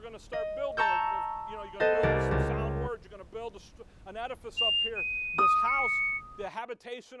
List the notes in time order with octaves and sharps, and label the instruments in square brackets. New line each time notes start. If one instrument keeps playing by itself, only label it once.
[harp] D#5
A5 A#5 C#6 E6 G6
B3 A4 C5 D#5
C2 A#4 D5 D7
C#2
[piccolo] F7
D#7
[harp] D#6
[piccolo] C#7